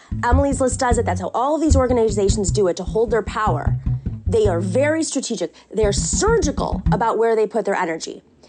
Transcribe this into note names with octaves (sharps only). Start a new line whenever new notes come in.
A2
E2
F#2
F#2
F#2
E2
F#2
A2
A2
B2
E3
E3
F#3
B2
B2
B2
A2
F#2
A2
C#3
E3
F#3
E3
F#3
E3
F#3
E3